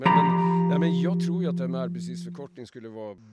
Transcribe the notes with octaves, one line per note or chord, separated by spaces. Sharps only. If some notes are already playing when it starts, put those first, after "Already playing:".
F3 G4 A#5 B5